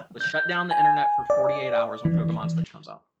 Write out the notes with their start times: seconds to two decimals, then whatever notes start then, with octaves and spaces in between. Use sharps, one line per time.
0.20 G6
0.71 G#5
1.30 D5
2.05 E3